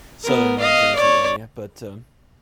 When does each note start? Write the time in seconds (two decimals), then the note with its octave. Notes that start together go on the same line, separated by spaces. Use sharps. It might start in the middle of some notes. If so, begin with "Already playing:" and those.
0.24 B3 A#4
0.59 D#5 F5
0.96 C#5 D5